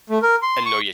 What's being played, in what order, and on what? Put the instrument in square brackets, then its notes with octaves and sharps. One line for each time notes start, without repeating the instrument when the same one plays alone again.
[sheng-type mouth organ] A3
A#4
C6
C#6